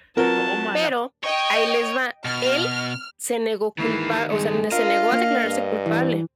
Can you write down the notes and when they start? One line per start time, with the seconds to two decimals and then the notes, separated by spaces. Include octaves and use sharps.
0.17 F#3 C4 F4 A#4 B4 A5
1.24 C#5 D#5 G5
2.25 B2 F6
3.78 G#2 D#3 E3 A#3
4.31 G2 D#3 G#3
4.72 D4 F4 A#4 D#5 F5
5.12 A#3
5.45 G2
5.86 E3